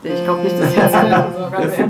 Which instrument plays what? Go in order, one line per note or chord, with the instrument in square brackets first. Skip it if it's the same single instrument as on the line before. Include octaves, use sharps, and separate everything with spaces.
[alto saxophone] F3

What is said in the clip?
Ich glaube nicht, dass ich als Selbstversorger werde.